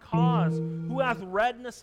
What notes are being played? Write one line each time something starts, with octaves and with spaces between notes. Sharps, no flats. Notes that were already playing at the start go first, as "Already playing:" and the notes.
E3 A#4